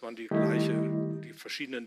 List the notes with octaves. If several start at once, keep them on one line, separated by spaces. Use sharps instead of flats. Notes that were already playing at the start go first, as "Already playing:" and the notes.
D#3 G3 A3 E4 G4 D#5